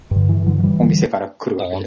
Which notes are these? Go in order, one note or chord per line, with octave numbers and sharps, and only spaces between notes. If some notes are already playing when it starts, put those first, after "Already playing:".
G2 D3
E3
D3 F#3
E3 G3
D3